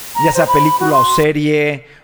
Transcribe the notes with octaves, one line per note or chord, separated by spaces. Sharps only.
A#5
C5
B5
F#4
C6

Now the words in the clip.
ya sea película o serie?